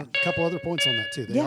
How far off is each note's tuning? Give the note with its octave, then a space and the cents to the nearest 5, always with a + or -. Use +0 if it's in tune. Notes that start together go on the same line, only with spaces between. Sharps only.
C#5 -10
C#5 +30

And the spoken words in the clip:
A couple other points on that too. They Yeah.